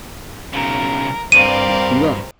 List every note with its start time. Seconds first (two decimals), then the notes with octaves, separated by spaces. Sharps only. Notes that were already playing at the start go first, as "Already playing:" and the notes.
0.53 B1 C#3 A#4
1.32 G2 C4 A#4 D5 F5 D#7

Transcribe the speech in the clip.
וספירה